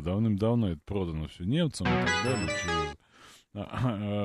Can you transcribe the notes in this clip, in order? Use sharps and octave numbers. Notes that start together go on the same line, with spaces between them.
B2 F#3
G#4 B4 F#6 B6
G#2 E7
D5 B6
G#4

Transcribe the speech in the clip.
Давным-давно это продано все немцам и так далее через